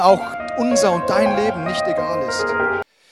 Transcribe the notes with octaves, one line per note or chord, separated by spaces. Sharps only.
F5
D#5
C#5
C5
C#5
G5
F5
D#5
C5
A#4
G#4
A#4
G4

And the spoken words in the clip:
auch unser und dein Leben nicht egal ist.